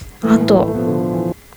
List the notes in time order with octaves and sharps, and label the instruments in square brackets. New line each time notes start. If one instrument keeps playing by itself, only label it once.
[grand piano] A2 A3 [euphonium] E3
[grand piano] A2 A3
A2 A3
A3
[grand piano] B2 B3 [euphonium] F3
[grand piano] D3
D3
E3